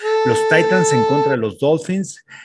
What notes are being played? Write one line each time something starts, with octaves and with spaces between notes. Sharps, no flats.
A4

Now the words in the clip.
Los Titans en contra de los Dolphins,